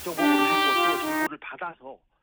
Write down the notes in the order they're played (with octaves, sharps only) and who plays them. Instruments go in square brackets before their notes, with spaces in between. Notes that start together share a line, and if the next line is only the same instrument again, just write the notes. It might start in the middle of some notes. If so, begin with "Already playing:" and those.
[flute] D4 [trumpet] G4
[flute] D4
D#4
F4
D#4